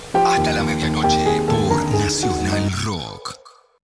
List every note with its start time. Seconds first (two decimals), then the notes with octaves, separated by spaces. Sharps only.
0.14 F3 G4 G5
0.37 D#2
0.60 D#2
0.82 D#2
1.03 D#2 G4 G5
1.25 D#2 G#4 G#5
1.48 D#2 A4 A5
1.70 D3 A#4 A#5
1.93 D#3 G#4 G#5
2.15 D#3
2.23 F#4 F#5
2.38 G#2
2.52 D#4 D#5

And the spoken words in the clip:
Hasta la medianoche por Nacional Rock.